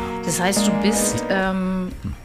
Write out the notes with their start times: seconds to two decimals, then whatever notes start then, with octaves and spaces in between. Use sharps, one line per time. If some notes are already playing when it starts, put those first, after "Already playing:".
Already playing: F#3 A#3
0.56 G#3 A#3 D4
0.93 B3 D#4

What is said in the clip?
Das heißt, du bist, ähm,